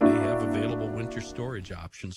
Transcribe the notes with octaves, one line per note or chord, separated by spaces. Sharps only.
A#3 D4 E4 F#4